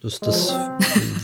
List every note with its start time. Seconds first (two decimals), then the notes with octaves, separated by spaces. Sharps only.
0.22 G#3
0.31 F3
0.40 F#3
0.49 C4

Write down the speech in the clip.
Das, das